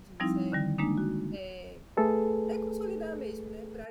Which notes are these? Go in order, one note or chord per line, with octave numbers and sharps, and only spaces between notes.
F3 G3 C4 D#4 E4
D3 D#3 G3
G#3 A#3 D4 D#4
F#4
A3 G#4 A4 B4